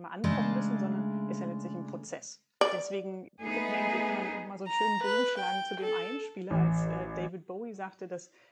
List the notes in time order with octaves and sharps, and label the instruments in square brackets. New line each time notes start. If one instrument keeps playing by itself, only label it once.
[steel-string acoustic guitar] C#3 G#3 A3 D4
[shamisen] D5
[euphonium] A3 [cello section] B3 D#4 G#4
[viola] A#5
B4
G5
A4
[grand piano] A1